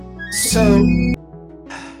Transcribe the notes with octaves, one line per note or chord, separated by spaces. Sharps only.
G#6
A#6
B6
C#7
A#1 G#2 F3 B3 D#7
D#7
C#7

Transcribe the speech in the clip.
So,